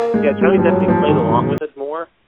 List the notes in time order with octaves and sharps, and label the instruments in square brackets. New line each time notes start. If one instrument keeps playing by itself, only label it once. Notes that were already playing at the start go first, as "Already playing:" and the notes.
Already playing: [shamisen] A#3
[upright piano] G#3
G3
F3
F#3
F3
D#3
B2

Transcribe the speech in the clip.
yeah, Tony definitely played along with it more.